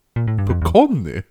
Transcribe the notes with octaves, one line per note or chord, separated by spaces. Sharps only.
A#2
A2
G2
F2
E2